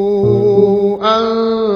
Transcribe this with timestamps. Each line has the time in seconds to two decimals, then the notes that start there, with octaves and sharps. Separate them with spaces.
0.23 A#2
0.55 G3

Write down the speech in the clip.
أن